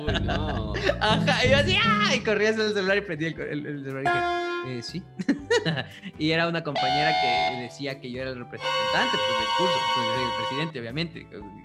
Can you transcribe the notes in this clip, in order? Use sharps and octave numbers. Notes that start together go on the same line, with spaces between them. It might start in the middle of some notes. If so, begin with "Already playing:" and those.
G#1 D2 G2
A#1
A2 E3 G#3
F#1 D2 A2 G#3
D3 F#3 G#3
F4 F5 G#6
E5 F#5
C5 A#5 C#6 F#6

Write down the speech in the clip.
Uy, no. Ajá, y yo así, ¡ah! Y corría hacia el celular y prendí el, el- el celular y dije, eh, sí. y era una compañera que decía que yo era el representante pues, del curso, porque soy el presidente, obviamente,